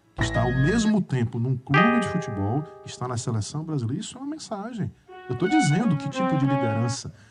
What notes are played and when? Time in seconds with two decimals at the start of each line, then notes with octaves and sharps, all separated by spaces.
0.18 A1 E4 A#6
0.35 F3 D#5 G#6
1.74 G4 G#4 D#5
5.10 F#4
5.43 F#5
5.83 C#4
6.12 C4
6.45 C#4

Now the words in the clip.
que está ao mesmo tempo num clube de futebol, está na seleção brasileira, isso é uma mensagem. Eu estou dizendo que tipo de liderança.